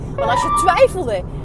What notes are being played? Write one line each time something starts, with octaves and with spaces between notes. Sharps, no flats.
C#5
A5
B5
A#5
D6